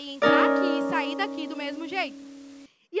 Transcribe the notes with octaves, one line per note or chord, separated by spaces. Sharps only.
C#4 D#4 A#4 D5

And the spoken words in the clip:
em entrar aqui e sair daqui do mesmo jeito. E